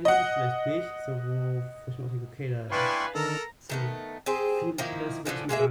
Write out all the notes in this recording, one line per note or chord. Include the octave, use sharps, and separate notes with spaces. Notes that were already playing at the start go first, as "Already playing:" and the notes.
D#5 F#5
D4 E4 B4 F5 G5 G#5 C6 C#6
D3 D#3 A4 A#4 A#5
D#3 A3 B3
C4 G4 G#4 C5
D#3 F3 A#3 E4
D3 E3 F3 G#3
G#3 A#3 G#4 E5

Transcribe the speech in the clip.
Hinsicht vielleicht nicht, so wo, wo ich mir auch denke, okay, da so viel Stress würde ich mir gar